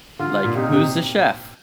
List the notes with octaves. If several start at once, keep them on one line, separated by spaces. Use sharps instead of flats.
D3 F4
A#2
C3 D#4
C3